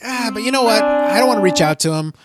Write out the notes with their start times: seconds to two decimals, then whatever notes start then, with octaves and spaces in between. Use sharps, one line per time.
0.11 C4
0.66 D4 G#5